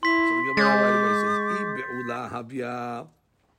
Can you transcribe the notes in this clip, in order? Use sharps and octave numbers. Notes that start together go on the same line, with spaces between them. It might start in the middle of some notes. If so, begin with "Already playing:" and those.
E4 C6 B6
G#3 D6 G6 A6